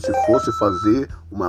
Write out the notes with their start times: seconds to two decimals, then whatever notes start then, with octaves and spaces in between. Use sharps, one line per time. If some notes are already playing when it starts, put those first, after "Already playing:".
0.04 C5
0.14 G5
0.24 D#5
0.34 E6